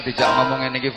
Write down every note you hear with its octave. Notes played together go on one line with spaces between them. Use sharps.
C4 D#4 E4 A#4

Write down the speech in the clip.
dijak ngomong ngene iki